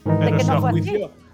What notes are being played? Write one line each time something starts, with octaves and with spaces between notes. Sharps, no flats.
G#2 D#3 E3 G#3 D#4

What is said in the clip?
de que no fue juicio, así.